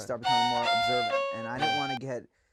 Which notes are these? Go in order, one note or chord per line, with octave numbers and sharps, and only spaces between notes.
F#5 A#5
F5
C#5
G5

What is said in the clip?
start becoming more observant, and I didn't Yeah. want to get